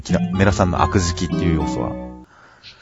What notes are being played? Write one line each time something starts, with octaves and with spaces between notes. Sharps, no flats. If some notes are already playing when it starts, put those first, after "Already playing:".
A2 F3 F#3
C2 A2 G#3 F4 D6
G1 F2 D#3 F#4 C6 G#6
E3 F#3 B3 C#4 D#4 G4
C2 B2 F#3 D#4 C#5 A5